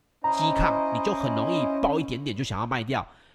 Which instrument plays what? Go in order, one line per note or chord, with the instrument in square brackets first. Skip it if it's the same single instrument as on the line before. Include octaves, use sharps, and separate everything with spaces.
[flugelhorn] C#4 [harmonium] E4 C5 D#5 [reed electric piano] A#5